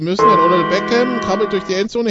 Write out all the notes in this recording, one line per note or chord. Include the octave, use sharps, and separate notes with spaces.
E3 G#3 F#4 G4 A4 C6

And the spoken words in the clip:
müssen. Ein Odell Beckham krabbelt durch die Endzone,